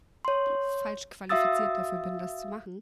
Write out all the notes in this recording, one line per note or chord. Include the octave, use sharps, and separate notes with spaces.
C#5 C6
F#4 E5 F5 D#6 E6 A6